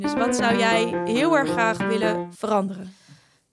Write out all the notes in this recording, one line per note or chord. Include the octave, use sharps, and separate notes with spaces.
D4
C4
B3
G#3
G3
F3
F3
D#3
D#3
F3
G3
F3